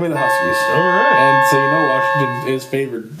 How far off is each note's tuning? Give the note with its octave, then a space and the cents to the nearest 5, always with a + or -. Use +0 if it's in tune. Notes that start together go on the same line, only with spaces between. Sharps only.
C#5 -30 A5 +0